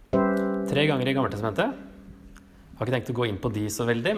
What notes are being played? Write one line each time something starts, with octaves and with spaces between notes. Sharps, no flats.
G3 C#4 G4 B4 C5 E5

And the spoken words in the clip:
Tre ganger i Gammeltestamentet jeg har ikke tenkt å gå inn på de så veldig,